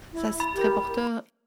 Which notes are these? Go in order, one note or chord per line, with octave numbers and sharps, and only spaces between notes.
E4
B5
G4 A#4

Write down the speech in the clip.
Ça, c'est très porteur.